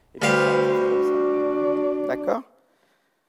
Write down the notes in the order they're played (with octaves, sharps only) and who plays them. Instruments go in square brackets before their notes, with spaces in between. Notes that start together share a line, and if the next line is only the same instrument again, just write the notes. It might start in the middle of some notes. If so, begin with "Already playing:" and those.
[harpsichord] D2 G3 F5 [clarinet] F#4 [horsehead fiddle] B4 C5
[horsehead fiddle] D4 D5